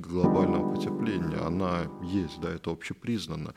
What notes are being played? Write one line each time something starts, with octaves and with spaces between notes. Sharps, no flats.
D3 F3 G3 G#3 B3 D#4